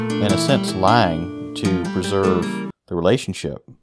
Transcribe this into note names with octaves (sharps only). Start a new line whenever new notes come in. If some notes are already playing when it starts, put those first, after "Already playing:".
Already playing: A#2 A3
D4
E3 E4
G3 G4
E3 E4
D4
F3 F4
G3 G4
G3 G4
C#3 E3 G3 A3 A4
A#3 A#4